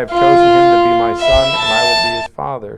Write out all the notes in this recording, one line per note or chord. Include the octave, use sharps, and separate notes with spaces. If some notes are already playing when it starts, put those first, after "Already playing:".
F4
E5 B5
A5